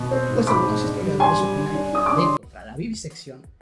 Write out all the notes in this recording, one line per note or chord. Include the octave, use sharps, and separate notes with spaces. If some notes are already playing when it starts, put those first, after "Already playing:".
Already playing: B2
C4
G#2
G#2 B5 D6
G#2
D4
G3
D4 G#5 C6
G3
D4
D4
D4 D#6
D6
D3
C6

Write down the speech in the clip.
pues algunos historiadores opinan que la ley contra la vivisección